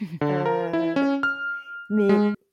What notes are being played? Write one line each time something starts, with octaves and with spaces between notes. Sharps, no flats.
D3
A#4
E4
C#4
F6
G#3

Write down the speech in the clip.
euh, mais